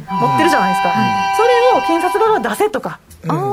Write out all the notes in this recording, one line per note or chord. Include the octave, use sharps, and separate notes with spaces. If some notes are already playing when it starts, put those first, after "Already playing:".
G4 G5 B5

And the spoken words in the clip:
持ってるじゃないですか、はいはい、それを検察側が出せとか、うん、